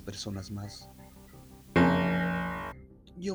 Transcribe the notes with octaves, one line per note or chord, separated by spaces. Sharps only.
F#1 F2 F3 G#5 A#6